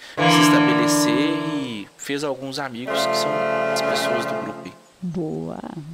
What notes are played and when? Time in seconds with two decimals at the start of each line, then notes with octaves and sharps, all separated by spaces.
0.17 D3 E3 A#3
2.87 C#3 F3 G3 A3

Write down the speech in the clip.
se estabelecer e fez alguns amigos que são as pessoas do grupo aí. Boa.